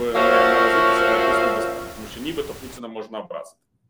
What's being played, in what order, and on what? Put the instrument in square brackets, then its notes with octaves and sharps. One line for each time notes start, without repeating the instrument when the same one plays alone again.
[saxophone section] F3 A#3 C#4 F#4 E5 F5